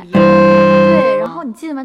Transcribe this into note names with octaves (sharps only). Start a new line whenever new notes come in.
G2 E3 C5